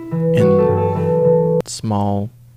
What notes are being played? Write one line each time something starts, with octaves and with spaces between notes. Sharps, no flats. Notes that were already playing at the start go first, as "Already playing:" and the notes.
Already playing: E4
E3
G2 F#3 F#4
A3 A4
G2
A3 A4
E3 A3 A4
E3